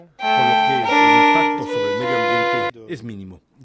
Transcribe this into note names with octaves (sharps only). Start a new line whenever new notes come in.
A3 G5
D4 A#4
B4
F4 B4